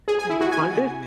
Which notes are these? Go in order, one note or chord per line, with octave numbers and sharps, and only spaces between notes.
G#4
G#5
E4
F#4
G#5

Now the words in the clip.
Thank you for on having this me.